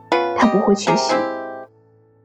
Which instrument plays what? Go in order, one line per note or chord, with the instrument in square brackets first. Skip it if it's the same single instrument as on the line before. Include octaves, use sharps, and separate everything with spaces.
[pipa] B3 C#4 F4 B4
G3 G4 D#5
C3 G4 G#4 A#4
G#3 C4 E4 G4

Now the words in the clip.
它不会缺席。